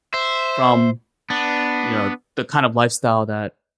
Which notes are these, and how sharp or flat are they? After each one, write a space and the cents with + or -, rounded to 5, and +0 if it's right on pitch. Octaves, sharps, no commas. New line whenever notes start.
C5 -5 E5 +0
B3 +0 D4 +0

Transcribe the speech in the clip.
from, you know, the kind of lifestyle that